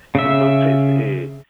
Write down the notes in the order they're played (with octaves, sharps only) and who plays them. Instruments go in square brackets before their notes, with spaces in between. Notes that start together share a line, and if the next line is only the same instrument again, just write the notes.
[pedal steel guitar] C#3 E5